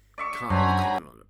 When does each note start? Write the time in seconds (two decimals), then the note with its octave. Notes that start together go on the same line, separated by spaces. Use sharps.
0.18 D5 E5 C#6
0.50 F#2 F#3 D4 C5 G#5 A#5 B5